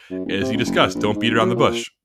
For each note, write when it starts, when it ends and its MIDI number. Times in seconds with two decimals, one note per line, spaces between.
0.11 0.21 42
0.26 0.35 28
0.41 0.52 48
0.53 0.61 37
0.66 0.79 30
0.80 0.89 42
0.95 1.11 34
1.15 1.24 44
1.28 1.39 35
1.41 1.54 54
1.56 1.66 46
1.67 1.79 46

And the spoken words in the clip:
as you discussed, don't beat around the bush.